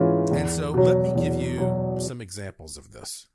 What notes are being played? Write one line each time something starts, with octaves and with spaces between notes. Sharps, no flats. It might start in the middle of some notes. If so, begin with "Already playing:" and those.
Already playing: G#2 E3 G#3 C#4 F4
E2
B2 F#3
E2
B2 F#3